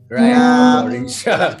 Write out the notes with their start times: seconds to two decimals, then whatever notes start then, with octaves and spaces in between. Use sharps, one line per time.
0.17 A#3
0.27 B3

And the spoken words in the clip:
Right. Na- boring siya.